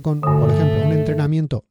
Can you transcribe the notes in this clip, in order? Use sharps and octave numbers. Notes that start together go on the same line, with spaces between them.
G2 D3 A3